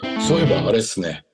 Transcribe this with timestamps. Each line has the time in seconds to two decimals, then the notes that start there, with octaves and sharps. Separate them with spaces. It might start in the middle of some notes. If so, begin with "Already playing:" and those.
0.03 C4 E4
0.16 A3
0.23 D2
0.29 G3
0.42 C3 E3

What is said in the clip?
そういえばあれっすね。